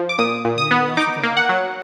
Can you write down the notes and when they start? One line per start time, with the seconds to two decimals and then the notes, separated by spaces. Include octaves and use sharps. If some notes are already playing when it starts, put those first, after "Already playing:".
Already playing: F3
0.09 D6
0.18 A#2 D#6
0.45 A#2
0.58 D#6
0.71 B3
0.97 D#4 D6
1.23 A#3
1.37 F#5
1.49 F#3